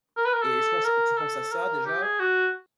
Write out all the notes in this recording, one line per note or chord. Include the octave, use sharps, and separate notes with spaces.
A#4
B4
A#4
A4
A#4
A4
A#4
G4
G#4
F#4